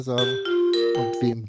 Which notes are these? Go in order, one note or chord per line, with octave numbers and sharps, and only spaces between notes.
G4
F4
A#4
G5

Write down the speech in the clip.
sagen. Und wem